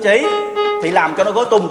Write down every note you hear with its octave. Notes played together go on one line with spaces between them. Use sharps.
G#4
G#4